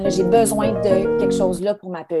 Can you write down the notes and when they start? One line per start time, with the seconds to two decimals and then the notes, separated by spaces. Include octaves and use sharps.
0.05 D#3 F#3 A#3 C#5
0.19 A#4
0.34 C#3 A#3
0.62 A#2 A#3 C#5
0.76 D#5
0.90 D#3 A#3 C#5
1.05 A#4
1.19 C#3 F#3 A#3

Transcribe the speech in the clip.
Là, j'ai besoin de quelque chose là pour